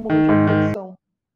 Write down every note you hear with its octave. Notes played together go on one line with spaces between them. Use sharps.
D#3
G#2
D#3